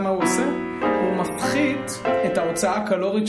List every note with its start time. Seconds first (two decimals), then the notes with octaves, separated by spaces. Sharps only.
0.20 F#3 B3 E4
0.82 G3 A#3 D#4 G#4 C5
1.42 A#2 G3 C4
2.05 C4 F4 A4 C5 E5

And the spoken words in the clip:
מה הוא עושה? הוא מפחית את ההוצאה הקלורית